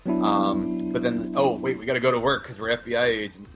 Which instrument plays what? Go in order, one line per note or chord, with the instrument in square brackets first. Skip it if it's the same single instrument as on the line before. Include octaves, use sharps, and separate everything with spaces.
[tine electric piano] F#3 B3 D4 E4